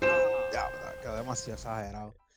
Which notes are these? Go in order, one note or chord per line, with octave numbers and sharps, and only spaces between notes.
C5 E7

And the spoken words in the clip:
Ah. Ya, verdad, quedó demasiado exagerado.